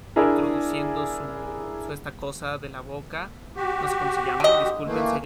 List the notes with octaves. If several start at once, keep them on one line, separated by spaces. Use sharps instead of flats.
D4 E4 G#4 A#4
F#4 G4
D3 D#5
E3 A3 A#3